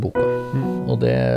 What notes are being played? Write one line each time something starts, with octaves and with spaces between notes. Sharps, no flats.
B2 B4
F#3 B3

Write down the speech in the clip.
boka. Mm. Og det,